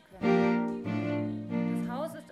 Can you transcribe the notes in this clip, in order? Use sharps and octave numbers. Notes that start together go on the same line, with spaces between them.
F3 A#3 D4 G4 A#4
A2 F3 A3 D4
F3 A#3 D4